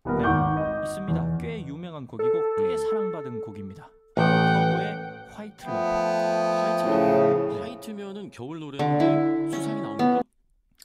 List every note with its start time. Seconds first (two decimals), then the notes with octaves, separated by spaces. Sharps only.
0.05 D#1 B3 A#4
0.23 G#1 D#3 F#5 C#6 D6 G6
0.57 D#5
1.08 E2
2.19 A4
4.17 A1 F#5 G5
5.63 F3 A3 B3 G5
6.82 A2 C#3
8.79 D3
9.00 E4
9.53 C#4
9.99 B3